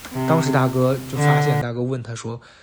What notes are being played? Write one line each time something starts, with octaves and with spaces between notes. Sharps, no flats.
C3
D3